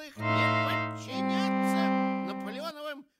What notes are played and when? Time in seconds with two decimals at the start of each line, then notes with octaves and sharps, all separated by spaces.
0.20 A2 D#4 E5 F5 C6
1.11 G3 C4